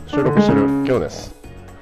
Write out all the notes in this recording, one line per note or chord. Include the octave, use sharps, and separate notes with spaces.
D4
D3
G#3
C#3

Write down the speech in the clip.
収録してる今日です。